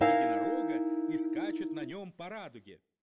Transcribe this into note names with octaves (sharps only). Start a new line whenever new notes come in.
D#4 E4 A#4 E5 F5 G#5